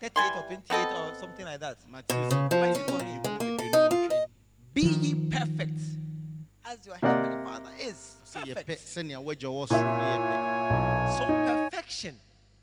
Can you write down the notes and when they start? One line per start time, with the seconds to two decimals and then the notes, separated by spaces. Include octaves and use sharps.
0.16 E3 G3 G#5 C6
0.70 B3 C4 A4 D#5
2.10 B2
2.31 C#3
2.51 F3
2.75 C#4
2.88 C#4
2.99 A#2
3.24 G#3
3.40 A#3
3.58 A4
3.73 D#4
3.91 F4
4.10 D#5
4.82 D#3 F3
7.03 C3 A#3 G4 D5 D#5 F#5
9.70 A#2 E4 C#5 E5 G#5
10.70 B1
11.29 D#4